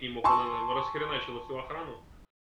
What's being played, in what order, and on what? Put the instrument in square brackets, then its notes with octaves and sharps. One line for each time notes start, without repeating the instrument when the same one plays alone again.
[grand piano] G#5 A5 C6 C#6 E6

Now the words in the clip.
не мог, она там расхреначила всю охрану.